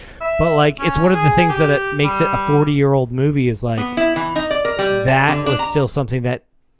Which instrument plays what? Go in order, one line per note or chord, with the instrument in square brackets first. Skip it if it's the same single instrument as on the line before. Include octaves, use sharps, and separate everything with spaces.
[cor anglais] E5
C#4
G#4
G4
G3
[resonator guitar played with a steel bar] B3
E4
E3
D#4
D5
A#4
G3
A5
D3
D4
A#5